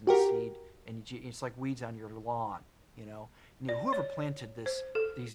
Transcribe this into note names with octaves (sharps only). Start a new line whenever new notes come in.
F#4 G4 A#4
D5
C#5
C5
A4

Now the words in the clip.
in the seed and you, it's like weeds on your lawn you know? And you, whoever planted this these